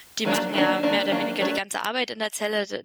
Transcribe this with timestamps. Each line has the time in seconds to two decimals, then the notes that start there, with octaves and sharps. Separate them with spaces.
0.25 D#3 F#3 A#3 D4
0.54 D#3 F#3 A#3 D4
0.83 D#3 F#3 A#3 D4
1.12 D#3 F#3 A#3 D4
1.41 F#3 A3 D4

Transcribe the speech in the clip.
die machen ja mehr oder weniger die ganze Arbeit in der Zelle.